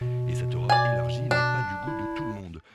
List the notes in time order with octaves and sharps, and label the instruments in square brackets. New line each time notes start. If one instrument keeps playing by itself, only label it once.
[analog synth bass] B2
[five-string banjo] D5 G#5
D4
[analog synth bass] E4